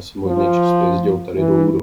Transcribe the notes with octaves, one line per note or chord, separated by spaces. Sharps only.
F3
E3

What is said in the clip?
jsem hodně často jezdil tady dolů do